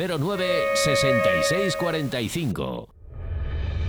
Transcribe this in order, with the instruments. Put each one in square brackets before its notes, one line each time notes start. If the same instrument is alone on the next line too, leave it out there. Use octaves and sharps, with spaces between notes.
[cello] C#5 D#5